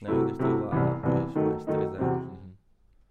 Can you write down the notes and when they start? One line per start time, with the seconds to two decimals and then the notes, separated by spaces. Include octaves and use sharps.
0.07 C3 F#3 A3 E4
0.39 C3 F#3 A3 E4
0.72 C2 C3 E3 B3
1.03 C2 C3 E3 B3
1.36 D#3 F#3 A3 D#4
1.67 D#3 F#3 A3 D#4
1.98 E2 C3 F#3 C4